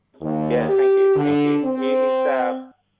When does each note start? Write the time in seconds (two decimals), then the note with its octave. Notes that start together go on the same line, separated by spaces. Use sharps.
0.22 D#2
0.69 G4
1.16 D3
1.64 C4